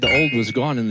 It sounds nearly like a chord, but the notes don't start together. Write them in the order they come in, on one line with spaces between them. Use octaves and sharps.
F7 C#7 C7 D#7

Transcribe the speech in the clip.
the old was gone and